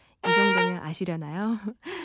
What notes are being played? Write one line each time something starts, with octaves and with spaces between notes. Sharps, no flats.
A#4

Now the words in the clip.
이 정도면 아시려나요?